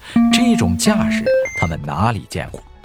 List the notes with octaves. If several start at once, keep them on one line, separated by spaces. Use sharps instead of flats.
A#3
A#3
A3
C5
C7